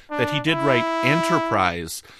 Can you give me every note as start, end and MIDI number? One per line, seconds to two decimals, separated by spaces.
0.11 0.41 62
0.48 1.69 64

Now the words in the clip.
that he did write Enterprise